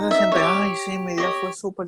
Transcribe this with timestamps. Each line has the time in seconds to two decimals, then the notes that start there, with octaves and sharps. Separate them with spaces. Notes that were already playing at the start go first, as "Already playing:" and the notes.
Already playing: D#4
0.11 E5
0.32 G4 C#5
1.17 G4 C#5 D#5